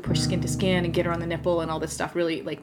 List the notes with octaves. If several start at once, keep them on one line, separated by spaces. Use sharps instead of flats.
D2 B2 D#3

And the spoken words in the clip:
push skin to skin and get her on the nipple and all this stuff. Really, like